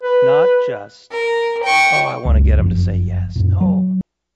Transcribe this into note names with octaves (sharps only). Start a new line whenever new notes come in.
B4
A#4
G5 C#6
F#1 C#2
F#1 F2
F#2 A#2
F#3